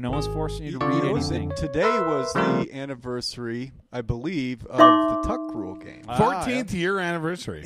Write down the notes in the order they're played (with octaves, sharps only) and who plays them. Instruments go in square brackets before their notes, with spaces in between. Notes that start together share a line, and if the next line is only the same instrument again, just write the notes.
[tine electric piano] G#1 G#4
D3 F4 D5 C#6
F2 D3
C#5
A#4 B4 E5 C6 E6
C#3 F3 G3 A3 F4 A#4
[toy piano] D#4 C#5 E5 C6 D6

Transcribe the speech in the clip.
No one's forcing you to read you know, anything. Today was the anniversary, I believe, of the Tuck Rule game. Ah, Fourteenth year anniversary.